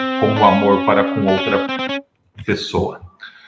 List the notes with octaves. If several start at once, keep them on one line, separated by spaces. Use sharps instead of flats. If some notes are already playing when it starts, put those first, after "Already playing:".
Already playing: C4
D4
C#4
D4
C#4
C4
C4
C#4